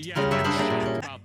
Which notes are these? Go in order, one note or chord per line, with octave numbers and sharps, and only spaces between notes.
C#3 G3 F4 A#4
F#2 C#5 E5
G3 C#4 D4 G#4 C5 E5
A#3 D4 D5
A#2
C#4